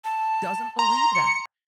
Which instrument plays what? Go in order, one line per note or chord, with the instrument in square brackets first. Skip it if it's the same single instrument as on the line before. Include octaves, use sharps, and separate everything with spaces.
[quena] A5
[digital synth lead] A#5 [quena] C6
[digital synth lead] C#7